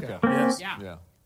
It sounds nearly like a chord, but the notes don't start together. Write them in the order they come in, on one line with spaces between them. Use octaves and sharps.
A#3 C4 C#4